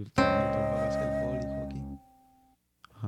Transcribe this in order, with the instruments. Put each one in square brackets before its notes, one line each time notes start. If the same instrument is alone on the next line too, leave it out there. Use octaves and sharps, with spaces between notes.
[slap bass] C#2 [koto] C4 [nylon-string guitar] C#4 [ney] D#5